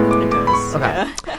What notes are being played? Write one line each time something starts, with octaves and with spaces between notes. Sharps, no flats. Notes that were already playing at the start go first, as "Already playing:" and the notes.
Already playing: A2 G#3 B3
D6
D6
B5
C#6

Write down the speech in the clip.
It does. Okay. Yeah.